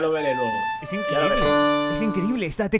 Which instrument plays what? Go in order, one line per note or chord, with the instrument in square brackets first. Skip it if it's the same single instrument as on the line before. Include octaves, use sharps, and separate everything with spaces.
[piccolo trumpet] A5
D5
[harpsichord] D3 D4